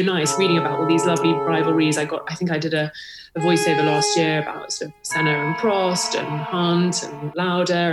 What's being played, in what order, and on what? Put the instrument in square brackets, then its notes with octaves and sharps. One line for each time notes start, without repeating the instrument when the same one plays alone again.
[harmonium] C#3 A4
[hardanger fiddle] G#4
[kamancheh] A3 A#3 [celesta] B5 G#6 C#7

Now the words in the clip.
nice reading about all these lovely rivalries. I got, I think I did a, a voiceover last year about sort of Senna and Prost and Hunt and Lauda.